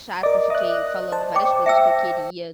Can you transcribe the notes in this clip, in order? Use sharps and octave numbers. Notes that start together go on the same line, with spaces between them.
A#4 D5 D#5 D6
E5 D#6 F#6
C5 A5
C#5 G5 D6
E5 G5 E6